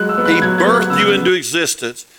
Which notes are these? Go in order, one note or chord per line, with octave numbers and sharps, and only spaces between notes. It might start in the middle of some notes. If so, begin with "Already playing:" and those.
Already playing: F#3 G#3 F#6
E6
B3
F#6
F#3 G#6
G#6
B3
F#6
C#3 E6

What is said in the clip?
He birthed you into existence.